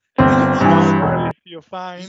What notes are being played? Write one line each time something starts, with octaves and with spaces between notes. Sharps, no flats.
G1 C4
G2 E3
E1